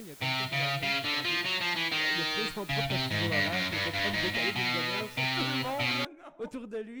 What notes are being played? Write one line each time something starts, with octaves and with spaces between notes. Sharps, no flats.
C3
C#3
C#3
D3
F3
F#3
F3
E3
D#3
C#3
C3
G#2
G2
F#2
G2
G2
G#2
A#2
B2
C3
B2